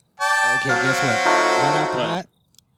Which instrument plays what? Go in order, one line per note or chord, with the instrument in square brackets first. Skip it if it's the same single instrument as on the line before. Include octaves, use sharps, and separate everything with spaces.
[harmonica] D5 G5 A5
[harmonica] F#3 C4 F#4 [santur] F5
[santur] A3 D#4 F4